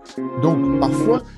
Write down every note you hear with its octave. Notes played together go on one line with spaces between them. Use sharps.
C3 A#3 C#4 F4 C5
C#3
D#3
D#3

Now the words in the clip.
Donc, parfois,